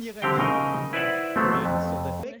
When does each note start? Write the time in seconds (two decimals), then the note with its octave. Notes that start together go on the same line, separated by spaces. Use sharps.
0.22 D3 C4 G4 F5 G5
0.39 C#3 D#4 A#4 D#5
0.93 E4 B4 C5 D5 E5 F#5
1.36 F3 F#3 A3 B3 C4
1.65 F2